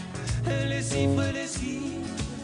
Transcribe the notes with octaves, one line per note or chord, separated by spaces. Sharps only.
A#1 C#3
G2 C#3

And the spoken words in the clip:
Les cifre et les skis